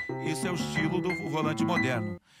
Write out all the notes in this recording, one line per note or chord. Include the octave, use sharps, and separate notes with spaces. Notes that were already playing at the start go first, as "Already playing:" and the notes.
Already playing: B6
C3
C3
D2
D2
C2 B6
E3
E3 C7
E3
A2
A2
A2 B6
F3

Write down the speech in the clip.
Isso é o estilo do volante moderno.